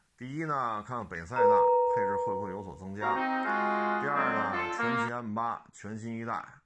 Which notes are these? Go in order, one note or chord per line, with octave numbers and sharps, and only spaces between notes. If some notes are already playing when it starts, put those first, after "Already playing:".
A#4 B4 A#5
C2 A#3 F#4 F5 A#5
C4 D#4
G#3 F4 F#4
D3 F#3 G#3 C4
F4 A4
A#3